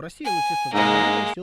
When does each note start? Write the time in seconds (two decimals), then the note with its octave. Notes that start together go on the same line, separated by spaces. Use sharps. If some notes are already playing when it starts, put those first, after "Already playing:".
0.25 G#5
0.73 G#2 G#3 A#3